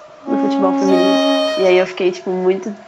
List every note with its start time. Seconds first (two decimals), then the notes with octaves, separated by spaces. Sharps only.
0.23 C#4
0.90 D#5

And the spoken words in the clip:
no futebol feminino. E aí eu fiquei, tipo, muito.